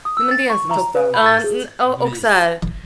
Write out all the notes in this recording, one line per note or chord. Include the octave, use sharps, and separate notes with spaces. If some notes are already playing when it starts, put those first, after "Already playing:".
D#6
E6
A6
C#6
A#5
B4
B5
A6
G#4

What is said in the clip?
Nej, men det är en topp... N- och, och så här,